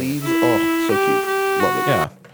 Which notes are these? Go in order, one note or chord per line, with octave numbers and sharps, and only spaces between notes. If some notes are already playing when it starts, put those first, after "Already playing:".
E4
G4
G4
F#4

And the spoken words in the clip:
leaves. Oh, so cute. Love it. Yeah.